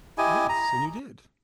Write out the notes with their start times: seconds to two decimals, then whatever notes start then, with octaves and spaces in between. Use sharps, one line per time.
0.18 E4 G4 D#5 G#5
0.49 A#5